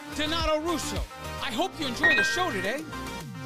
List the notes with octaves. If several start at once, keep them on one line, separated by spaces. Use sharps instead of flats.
A#6
D#7
G6